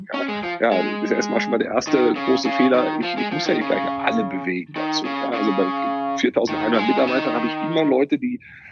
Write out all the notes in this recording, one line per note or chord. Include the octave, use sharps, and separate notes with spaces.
C#4
G#3
F3
G#3
D#3
C#3
C#3
D#3
F3
G#3
F3
D#3
C#3
D#3
C#3
C#3
D#3
F3
G#3
C#3
D#3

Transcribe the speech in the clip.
Mhm. Ja, ja, das ist erstmal schon mal der erste große Fehler. Ich, ich muss ja nicht gleich alle bewegen dazu. Ja, also bei 4.100 Mitarbeitern habe ich immer Leute, die